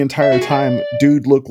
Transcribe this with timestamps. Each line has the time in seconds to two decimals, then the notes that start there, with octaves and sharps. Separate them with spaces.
0.22 E5
0.32 F#4
0.41 G#4
0.51 D5